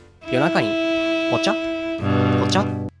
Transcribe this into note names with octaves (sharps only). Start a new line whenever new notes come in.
E4
G2 B2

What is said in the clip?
夜中に、ポチャ？ポチャ？っ